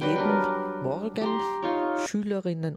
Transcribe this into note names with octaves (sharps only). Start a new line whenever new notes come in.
F#3 G3 B4 G5
D4 A#4 B4
G4 A#5 C6
D#4 F4 C#5